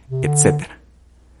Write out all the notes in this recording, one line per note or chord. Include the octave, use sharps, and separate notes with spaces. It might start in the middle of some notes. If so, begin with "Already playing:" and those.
C3
D3